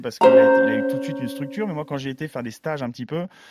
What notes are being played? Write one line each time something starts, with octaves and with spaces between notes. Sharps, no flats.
C#4 C5 A#5